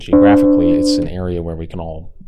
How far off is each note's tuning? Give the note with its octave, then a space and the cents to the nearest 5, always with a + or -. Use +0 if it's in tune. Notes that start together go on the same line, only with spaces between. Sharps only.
D4 +0 C5 -35